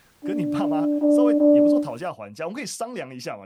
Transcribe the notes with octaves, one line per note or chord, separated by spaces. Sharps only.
D4
D4
D4